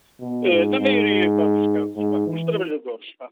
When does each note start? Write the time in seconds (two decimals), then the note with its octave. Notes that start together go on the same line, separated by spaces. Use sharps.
0.20 B2
0.49 G#2
0.78 G#2
1.96 G#2
2.26 E3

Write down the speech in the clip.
Eh, na maioria dos casos, os trabalhadores